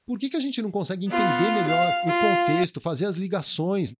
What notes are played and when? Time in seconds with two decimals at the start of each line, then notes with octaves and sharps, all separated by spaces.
1.08 B3 F4
1.67 F5
2.07 F4